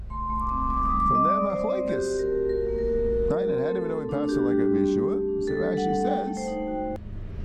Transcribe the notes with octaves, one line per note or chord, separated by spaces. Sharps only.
A3 C6
A3
D6
C4
G3 D6
G3 D#6
D6
C4
D#5
F#3 D5
F#3 C5
C4
F#4 G4
F#3
A#4
A3
F#4 A#4
A#3
A#4
F#4
F#4
F#3
C4
A3 A4
A3
D4
F#4 G4
G3
C4
A3
A3
D4
G3 A4
G3
F#5
C4
A3 G5
A3
C5
D#4
F#4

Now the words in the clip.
From there, machlekes. Right? And how do we know we pass it like Rabbi Yeshua? So Rashi says